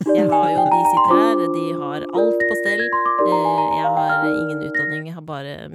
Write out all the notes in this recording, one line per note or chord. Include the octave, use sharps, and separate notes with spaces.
D#4 G4 D5
G#5
G5
A#5
A#5
C6
D4 F4 C5 D6
F4 A#4 D5
A#6
A#6
G#6
C6
D6
D#4 G4 A#4 D5 C6
A#5
G#5
A#5
A#5
F5
G5
F6
D#4 A#4 D5
A#6